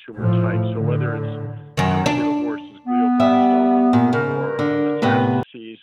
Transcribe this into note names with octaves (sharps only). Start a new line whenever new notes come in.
A2 F3
A2 D3
F#2 D#3
D4
B3
G3 E5
A#2
C#3 A#4
D3
A2 C3 B3